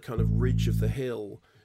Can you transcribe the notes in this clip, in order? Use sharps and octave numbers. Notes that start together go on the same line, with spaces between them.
A1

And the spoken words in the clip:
kind of ridge of the hill,